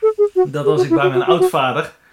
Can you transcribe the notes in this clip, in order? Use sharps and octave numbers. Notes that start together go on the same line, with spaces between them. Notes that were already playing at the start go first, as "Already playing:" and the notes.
A4
G#4
F#4
G#4
F#4
E4
F#4
F#4
F#4
F#4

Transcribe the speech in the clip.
dat als ik bij mijn oudvader